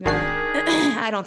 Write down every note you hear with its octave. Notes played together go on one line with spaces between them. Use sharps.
G#1 D#3 D4 F#4 G#4 C7